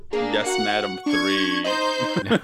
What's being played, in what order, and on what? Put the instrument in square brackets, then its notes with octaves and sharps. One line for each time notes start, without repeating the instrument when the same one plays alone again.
[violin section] A#3 D4 [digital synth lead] G#4
[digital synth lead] F#4 [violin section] F#5
[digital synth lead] D4 [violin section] C#6 G#6
[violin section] D#4 C5 G6 [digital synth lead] D#5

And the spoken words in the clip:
Yes, Madam Three?